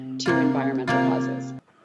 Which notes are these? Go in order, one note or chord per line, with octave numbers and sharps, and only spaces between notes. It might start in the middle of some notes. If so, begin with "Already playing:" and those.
Already playing: C3
C3 A#3 F4
C3 A#3 F4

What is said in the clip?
to environmental causes.